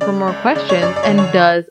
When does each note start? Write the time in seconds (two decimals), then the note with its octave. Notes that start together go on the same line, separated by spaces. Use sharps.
0.01 C#3 D5
0.28 C#2
0.56 C#3 D5
0.69 C#5
0.82 F#2 D5
0.96 D5
1.03 C#5
1.09 D3
1.18 C#5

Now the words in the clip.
for more questions and does